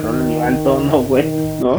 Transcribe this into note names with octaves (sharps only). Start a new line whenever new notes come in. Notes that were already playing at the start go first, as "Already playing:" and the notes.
Already playing: D#3
D#3